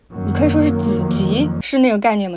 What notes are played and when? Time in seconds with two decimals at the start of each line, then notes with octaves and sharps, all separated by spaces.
0.11 F#2 D#3 F#3 A#3
0.95 F2